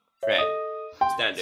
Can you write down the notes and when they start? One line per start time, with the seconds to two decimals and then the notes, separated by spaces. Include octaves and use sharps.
0.23 C#5 E5
0.38 A4 D#5 D#6
1.01 G5 C6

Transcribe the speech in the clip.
Right. Standard.